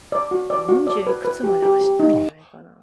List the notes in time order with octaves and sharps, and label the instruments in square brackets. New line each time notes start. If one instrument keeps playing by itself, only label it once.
[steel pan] D5
F#4
D5
F#4
D5
B4
B4
G4
G4
G4
D#4